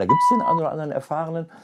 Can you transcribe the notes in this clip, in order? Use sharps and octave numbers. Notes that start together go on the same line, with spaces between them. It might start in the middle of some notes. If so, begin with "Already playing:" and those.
B5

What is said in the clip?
Da gibt es den einen oder anderen Erfahrenen,